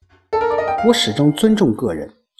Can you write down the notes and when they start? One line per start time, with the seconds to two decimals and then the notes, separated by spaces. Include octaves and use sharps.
0.33 A4
0.41 A#4
0.50 D5
0.58 D#5
0.68 G5
0.78 F5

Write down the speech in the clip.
我始终尊重个人。